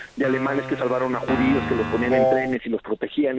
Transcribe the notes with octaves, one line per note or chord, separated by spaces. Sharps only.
C3
D#2 G#2
C3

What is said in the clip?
de alemanes que salvaron a judíos que los ponían en trenes y los protegían.